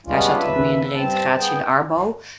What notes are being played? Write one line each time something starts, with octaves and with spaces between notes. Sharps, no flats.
G3 G#3 B3 C#4 D4 F4
D#2 B4 E5
G2 C4 A5
B3 G#4 G5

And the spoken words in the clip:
Hij zat wat meer in de reïntegratie in de arbo.